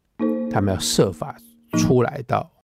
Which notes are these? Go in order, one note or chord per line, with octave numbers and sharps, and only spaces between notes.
A#3 D#4 A4 C5
A2 F3 A#3 D#4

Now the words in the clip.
他们要设法出来到。